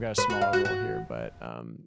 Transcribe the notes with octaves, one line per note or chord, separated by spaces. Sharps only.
B4
F#4
F5
F#4
F#4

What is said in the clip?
got a smaller role here but um